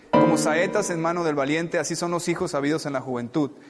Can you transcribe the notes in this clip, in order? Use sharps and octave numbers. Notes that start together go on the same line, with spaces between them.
D3 D#3 A#3 C5 D5 B5